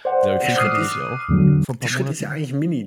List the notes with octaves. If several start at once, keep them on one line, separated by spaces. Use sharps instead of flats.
C5 D5 F#5
D6 D#6 F6 F#6 C7 D#7
E2 D3 F#3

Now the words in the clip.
Ja, ich finde sich ja auch Der Schritt ist ja eigentlich mini.